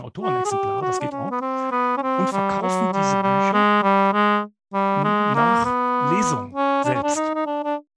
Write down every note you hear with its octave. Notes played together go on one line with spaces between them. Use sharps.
F#4
G#4
G4
F#4
D4
C#4
B3
C4
B3
C#4
C4
G3
F#3
G3
G3
G#3
G3
G#3
G3
G#3
A#3
B3
C#4
D4
C#4
D4
D#4
D#4
D4
D4